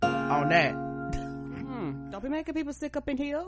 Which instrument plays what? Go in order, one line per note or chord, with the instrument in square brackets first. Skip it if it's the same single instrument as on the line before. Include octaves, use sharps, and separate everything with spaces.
[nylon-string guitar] C#3 A#3 [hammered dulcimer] F4 G5 [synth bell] F5 F6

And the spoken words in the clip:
on that. Don't be making people sick up in here.